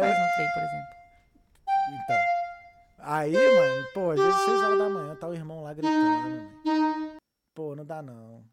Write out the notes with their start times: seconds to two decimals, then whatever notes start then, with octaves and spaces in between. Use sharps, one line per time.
0.01 F5
1.67 G5
2.09 F5
3.33 C5
4.16 G4
5.82 D#4
6.65 D#4